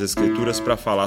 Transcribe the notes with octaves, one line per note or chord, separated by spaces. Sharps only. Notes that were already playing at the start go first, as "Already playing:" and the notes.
A2